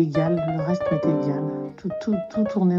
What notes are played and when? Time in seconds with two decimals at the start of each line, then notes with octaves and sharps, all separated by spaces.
0.15 D5
0.26 D#5
0.37 E5
0.48 F5
0.59 C#5
0.69 D5
0.80 D5
0.86 C#5
0.91 D5
1.03 D3 G3 C4
1.90 D#5
2.13 E5
2.34 D#5
2.46 C#5